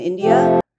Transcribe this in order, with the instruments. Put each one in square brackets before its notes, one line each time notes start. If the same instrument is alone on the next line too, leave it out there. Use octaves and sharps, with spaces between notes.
[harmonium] C3 F3 A3 G4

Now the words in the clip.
India